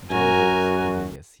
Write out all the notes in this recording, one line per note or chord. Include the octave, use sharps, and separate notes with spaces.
F#2 F#4 A#4 G#5